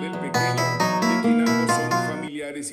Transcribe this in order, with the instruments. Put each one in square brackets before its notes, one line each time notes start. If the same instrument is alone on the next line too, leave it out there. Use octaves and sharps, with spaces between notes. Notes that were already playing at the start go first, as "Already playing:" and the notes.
Already playing: [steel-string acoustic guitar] F#3
E2
[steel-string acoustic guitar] B2 [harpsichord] B3
[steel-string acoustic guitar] E2 [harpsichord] E4
[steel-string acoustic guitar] F#3 [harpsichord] D#4
[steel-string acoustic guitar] A#3 [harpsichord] E4
[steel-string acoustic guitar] A#3
[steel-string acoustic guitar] B2 [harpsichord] E4
[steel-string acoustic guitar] B2 [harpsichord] F4
[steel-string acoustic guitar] F#3 [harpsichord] F4